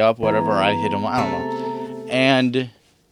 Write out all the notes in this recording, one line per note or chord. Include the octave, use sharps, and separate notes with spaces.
E3 B3 G#4 A#5
C3 A3 A4